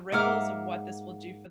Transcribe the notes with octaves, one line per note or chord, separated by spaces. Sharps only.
G#2 A#3 E5 F#5 D6 F6